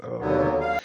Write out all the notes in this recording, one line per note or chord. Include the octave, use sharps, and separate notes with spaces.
D#2 D3 F#3 B3
F5